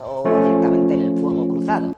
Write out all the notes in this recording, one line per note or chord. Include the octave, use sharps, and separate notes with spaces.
F3 A3 C#4 F4